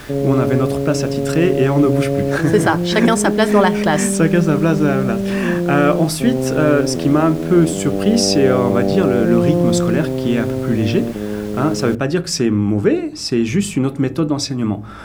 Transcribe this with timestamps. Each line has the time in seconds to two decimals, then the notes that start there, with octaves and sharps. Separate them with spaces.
0.10 C#3
2.39 E3
2.77 F3
3.15 G#3
3.91 G3
4.67 G3
5.44 F3
6.20 C3
6.96 E2
7.72 G2
9.25 F3
10.01 C3
10.77 A#2
11.15 G#2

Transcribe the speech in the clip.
où on avait notre place attitrée et on ne bouge plus. C'est ça, chacun sa place dans la classe. Chacun sa place dans la place. Euh, ensuite, euh, ce qui m'a un peu surpris, c'est, on va dire, le, le, rythme scolaire qui est un peu plus léger. Hein, ça ne veut pas dire que c'est mauvais, c'est juste une autre méthode d'enseignement.